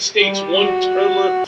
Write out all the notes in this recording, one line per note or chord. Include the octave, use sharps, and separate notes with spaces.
G3
F#4